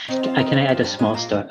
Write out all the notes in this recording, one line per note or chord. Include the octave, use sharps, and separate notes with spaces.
D#3 C4 D#4
F3 F4
D#3 D#4
G2 G3
F2 F3
G2 G3
G#2 G#3
A#2 A#3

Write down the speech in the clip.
Can I add a small start?